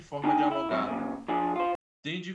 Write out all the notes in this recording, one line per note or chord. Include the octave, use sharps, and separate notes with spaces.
D4 D#4 G5 G#5
E4
F#3 C4 E5
A#2 C#3
F3 D4 G#4
F4 C5